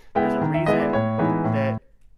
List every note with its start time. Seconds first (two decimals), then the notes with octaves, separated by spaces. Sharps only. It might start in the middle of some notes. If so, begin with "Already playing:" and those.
0.15 G#3 B3 E4 G5
0.41 D#3
0.54 E5
0.66 G#3 B3 E4 D#5
0.80 D5
0.93 A2 C#5
1.18 E3 G#3 B3 D#4
1.44 A2